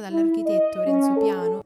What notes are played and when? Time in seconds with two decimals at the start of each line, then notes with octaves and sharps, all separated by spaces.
0.10 E4
0.46 D#5
0.87 C#4
1.17 A4